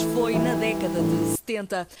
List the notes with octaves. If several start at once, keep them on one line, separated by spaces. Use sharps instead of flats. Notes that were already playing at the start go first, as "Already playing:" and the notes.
Already playing: E3 A3 E4
E3 G3 E4
A2 E3 A3 D4